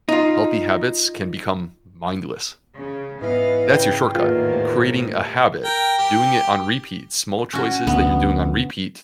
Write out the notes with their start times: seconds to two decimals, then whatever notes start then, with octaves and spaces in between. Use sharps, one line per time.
0.09 D#4 F4
2.77 C#3
3.22 G#2 E3 B3 D#5 F5
3.72 C#3 G5
4.15 E2 A2 D#3 A#3 F4
4.52 A3 G4 C5
5.65 A#4 G5
5.99 G4
7.53 C#4 F#4
7.87 D2 B3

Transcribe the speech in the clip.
Healthy habits can become mindless. That's your shortcut. Creating a habit, doing it on repeat, small choices that you're doing on repeat to